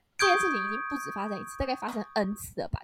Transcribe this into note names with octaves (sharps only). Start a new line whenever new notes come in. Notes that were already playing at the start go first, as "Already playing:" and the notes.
C#6 D#6 G6 G#6 D7